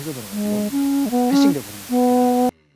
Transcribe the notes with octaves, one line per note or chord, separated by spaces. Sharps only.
G#3
C#4
G#3
B3
C#4
B3